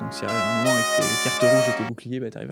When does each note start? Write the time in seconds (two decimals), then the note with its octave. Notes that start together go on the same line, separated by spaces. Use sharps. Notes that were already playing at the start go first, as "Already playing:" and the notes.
Already playing: G#3 C#4 F4
0.27 E5
0.64 G#3 C#4 F#4 D#5
1.02 D5
1.39 G3 A#3 C#4 F#4 D#5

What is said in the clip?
donc si à un moment avec tes cartes rouges et tes boucliers, bah, tu arrives